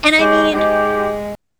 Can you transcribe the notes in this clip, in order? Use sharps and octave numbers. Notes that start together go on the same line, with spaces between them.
G#3 G4 C#5
G#2 G#3 G4